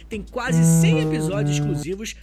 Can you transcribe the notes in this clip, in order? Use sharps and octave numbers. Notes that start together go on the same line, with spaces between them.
E3
D#3
D3